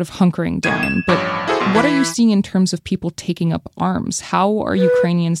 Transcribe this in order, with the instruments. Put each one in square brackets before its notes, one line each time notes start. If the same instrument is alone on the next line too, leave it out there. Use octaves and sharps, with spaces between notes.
[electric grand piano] A2 D#3 G#6 D#7
E7
A1 G2 F3 C#5 D6
E4 F#4 G#4 A4 C5
A#1 B2 C6
E3 E4 B5 B6
[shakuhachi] B4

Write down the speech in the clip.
of hunkering down, but what are you seeing in terms of people taking up arms? How are Ukrainians